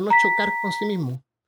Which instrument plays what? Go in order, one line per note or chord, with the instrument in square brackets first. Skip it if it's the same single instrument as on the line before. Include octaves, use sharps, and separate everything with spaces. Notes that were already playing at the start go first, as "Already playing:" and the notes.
[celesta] A#5 B6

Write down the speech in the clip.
no chocar con sí mismo.